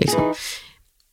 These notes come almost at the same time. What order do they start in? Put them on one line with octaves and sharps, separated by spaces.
G#4 E3 D#4